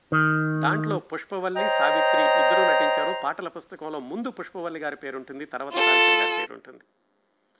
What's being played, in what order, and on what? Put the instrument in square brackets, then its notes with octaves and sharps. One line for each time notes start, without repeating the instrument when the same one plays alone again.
[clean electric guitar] D#3
[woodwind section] C5 C#5 D#5 G5 A#5
[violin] F4 A4